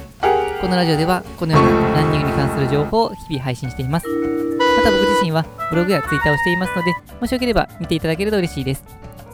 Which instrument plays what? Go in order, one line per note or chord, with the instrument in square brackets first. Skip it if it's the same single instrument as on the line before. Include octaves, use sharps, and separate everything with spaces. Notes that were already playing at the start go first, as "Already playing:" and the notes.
[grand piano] G4 G#4 A#4 F#5
F1 C#2 F3 A3 C#6
[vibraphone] D4 E4 A#4
[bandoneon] B4 B5
[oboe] E5
D4
A4
F#4
A#5
A#5
B4
B5